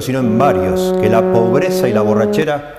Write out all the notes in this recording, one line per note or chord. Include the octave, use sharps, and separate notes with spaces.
F#3
G#3